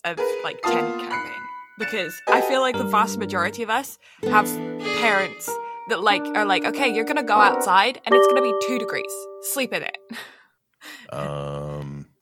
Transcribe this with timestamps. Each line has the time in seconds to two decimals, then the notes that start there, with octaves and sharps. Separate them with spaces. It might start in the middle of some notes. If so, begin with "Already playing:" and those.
0.17 G#4 A#4 B4
0.63 A#3 B3 F4 A5 D#6 C7
1.11 B5 F#6 C7 C#7
1.80 F#6 A6 C#7 E7
2.27 F#4 G4 A4 B4 D#5 G#5
2.74 G2 A#4
4.23 E3 B3 D4 A4
4.81 G#4 D5
5.47 A#4
6.10 D4
6.77 F#5
7.35 B3 C4 F#4 A#4
8.11 G4 D5 A5 D6 A#6 G7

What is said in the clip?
of like tent camping because I feel like the vast majority of us have parents that like are like okay you're going to go outside and it's going to be 2 degrees sleep in it. Um,